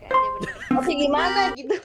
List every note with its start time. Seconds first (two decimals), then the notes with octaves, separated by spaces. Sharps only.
0.11 C5 C6
0.71 C4
1.17 G4 A#4 B5